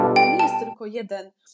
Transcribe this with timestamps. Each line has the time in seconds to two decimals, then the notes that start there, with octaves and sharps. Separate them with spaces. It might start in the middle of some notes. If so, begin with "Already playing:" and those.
Already playing: B2 G3 D4 F4 A4
0.16 G5
0.39 A5